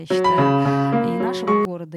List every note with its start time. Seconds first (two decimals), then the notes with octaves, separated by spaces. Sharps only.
0.10 F#3
0.24 B5
0.38 C#3
0.65 C#3
0.92 A#3
1.20 F#3
1.47 G#3 C#6